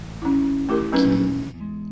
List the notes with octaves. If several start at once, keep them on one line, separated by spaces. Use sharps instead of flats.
C#4 E4
A3 E4 G4 A#4
F#3 B3 C#4 D#4 B4